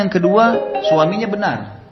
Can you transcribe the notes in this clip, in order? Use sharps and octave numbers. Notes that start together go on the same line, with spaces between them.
D#5
C5
G#4 C#5
G4
D#5
G4